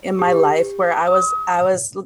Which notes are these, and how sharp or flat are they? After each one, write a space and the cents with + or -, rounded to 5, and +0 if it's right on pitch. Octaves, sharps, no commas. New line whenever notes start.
G4 +25
D#6 +40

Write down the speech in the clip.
in my life where I was I was